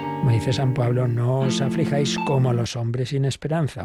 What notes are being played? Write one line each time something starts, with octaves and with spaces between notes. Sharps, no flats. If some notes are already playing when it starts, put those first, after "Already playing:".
Already playing: G2 D3 G3 A#3 C#4 A#5
A2 F3 A3
A5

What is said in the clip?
como dice San Pablo, no os aflijáis como los hombres sin esperanza.